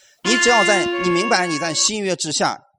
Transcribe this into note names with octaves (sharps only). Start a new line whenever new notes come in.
F4
C#5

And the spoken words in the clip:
你只要在你明白你在新约之下，